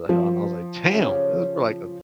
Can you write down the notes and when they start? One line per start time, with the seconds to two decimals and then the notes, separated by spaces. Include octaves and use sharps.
0.09 F3 C4
0.91 C#3 C#4 G4